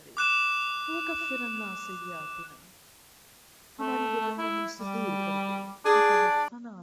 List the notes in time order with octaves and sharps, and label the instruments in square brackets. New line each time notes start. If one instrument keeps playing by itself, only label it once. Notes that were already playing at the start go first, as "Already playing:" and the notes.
[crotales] D6 F#6 E7
[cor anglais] A3
E4
G3
[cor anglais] D4 [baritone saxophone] G#4